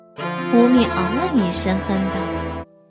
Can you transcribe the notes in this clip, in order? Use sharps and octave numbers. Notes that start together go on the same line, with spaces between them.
D3 F3 F4
C4
A3
E2
D3
C4
E3 A3 E4
E2
D3
C4
A3
E2